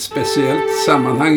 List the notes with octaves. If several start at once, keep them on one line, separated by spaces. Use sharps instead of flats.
G4 A4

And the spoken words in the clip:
speciellt sammanhang